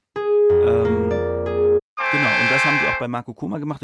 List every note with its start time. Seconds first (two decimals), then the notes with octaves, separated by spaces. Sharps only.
0.16 G#4
0.49 F2
0.85 A#3
1.11 D5
1.46 G#4
1.99 A3 C4 C5 G#5 D6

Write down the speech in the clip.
Ähm, genau, und das haben sie auch bei Marco Koma gemacht.